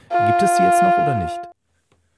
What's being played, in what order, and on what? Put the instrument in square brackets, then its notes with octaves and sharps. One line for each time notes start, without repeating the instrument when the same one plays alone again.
[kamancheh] F4